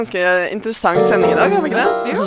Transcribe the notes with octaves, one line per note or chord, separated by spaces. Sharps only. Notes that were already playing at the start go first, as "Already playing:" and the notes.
D3 F#3 A#3 D4 D5
F2 G3 A#3 D#4 E4
F#3 G#3
D4 E4 F4 G4 A#4